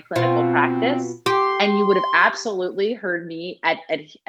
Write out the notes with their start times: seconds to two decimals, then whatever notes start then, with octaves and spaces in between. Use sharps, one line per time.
0.16 B2 C4 F4
1.26 G4 C6